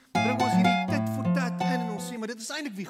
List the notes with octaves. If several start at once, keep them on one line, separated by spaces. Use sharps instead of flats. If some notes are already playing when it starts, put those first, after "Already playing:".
A2 F5 G#5
F#5 A5
F#3
F5 G#5
A2
F3
F3 F#5 A5
B3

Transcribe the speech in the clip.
bring ons hierdie tit vir tat in en ons sê maar dit is eintlik wie